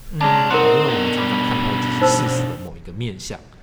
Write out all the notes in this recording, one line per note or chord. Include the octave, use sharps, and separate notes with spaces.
G#3 C#4 D4 A5 A#5
C4 D#4 A#4 F#5 C6
B2 D3
G3
D#4 C5 E6